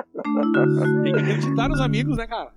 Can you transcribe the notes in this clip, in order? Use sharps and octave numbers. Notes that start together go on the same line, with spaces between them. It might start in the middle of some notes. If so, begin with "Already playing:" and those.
A3 D4
E4
D3 F#4
A3 F#4
D3
C#4
D3